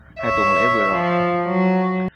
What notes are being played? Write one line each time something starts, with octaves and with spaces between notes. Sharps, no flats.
C#5 E5
F3
F#3